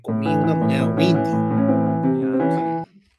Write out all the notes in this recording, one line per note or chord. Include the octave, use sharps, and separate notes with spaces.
A2
E3
E3
A2
A2
E3 C#4
E3
A2
A2
C#4
E3 C4
E3
C3
C3
C4
E3 C#4
E3